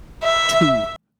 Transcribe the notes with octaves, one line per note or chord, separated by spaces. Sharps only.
E5